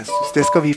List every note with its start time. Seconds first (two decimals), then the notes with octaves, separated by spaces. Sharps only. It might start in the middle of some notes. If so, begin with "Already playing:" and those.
Already playing: E3
0.08 B4 D5
0.23 A4 C#5
0.38 B4 D5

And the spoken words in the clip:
Jesus. Det skal vi